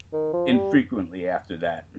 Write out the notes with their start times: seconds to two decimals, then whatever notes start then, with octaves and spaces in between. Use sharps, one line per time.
0.13 D#3
0.33 F3
0.53 G3